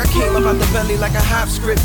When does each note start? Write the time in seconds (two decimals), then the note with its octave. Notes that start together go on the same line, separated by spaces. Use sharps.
0.14 F4
0.20 D#5
0.25 G4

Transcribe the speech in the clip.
I came up out the belly like a half script.